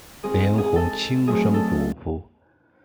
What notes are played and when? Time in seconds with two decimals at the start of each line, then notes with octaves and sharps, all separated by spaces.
0.23 D#3 G#3 C4 G#4
0.58 G#4
0.76 A4
1.27 D#3 F#3 A3 C4 G#4
1.54 A4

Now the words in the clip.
林红轻声嘱咐